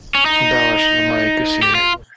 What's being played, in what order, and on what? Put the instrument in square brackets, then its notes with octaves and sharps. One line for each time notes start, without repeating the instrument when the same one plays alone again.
[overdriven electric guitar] C#4
D#4
G4
F4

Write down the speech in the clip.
даваш на майка си